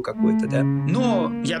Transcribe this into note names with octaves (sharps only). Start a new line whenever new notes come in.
A3
C#3
A#3